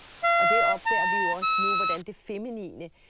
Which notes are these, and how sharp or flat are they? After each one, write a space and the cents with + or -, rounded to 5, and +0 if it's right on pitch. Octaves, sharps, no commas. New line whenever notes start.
F5 -35
A#5 -45
E6 -30